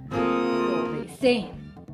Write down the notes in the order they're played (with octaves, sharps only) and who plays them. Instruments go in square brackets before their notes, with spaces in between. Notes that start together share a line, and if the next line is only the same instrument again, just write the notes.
[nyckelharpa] A#3 [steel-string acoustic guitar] C4 G#4 A4 [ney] F4 [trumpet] D#6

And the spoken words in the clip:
lo besé.